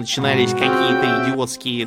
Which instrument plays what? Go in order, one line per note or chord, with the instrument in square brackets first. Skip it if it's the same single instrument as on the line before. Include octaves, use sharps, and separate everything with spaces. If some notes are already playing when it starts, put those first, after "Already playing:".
[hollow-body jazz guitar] G#2 B2 [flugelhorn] F#4
[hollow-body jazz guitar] C#3 C#4 F4 [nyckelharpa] C4 G#4 [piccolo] G5
[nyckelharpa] C4 E5